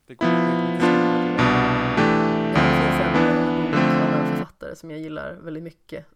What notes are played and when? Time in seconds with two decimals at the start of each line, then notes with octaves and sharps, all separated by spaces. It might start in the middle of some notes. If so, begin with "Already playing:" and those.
0.21 F3 B3 E4
0.80 F3 B3 D4 F4
1.38 C2 B2 B3 D4
1.97 E3 A3 D4 G4
2.55 D2 D3 F3 C4
3.14 E3 B3 D4
3.73 D3 F3 A3 C4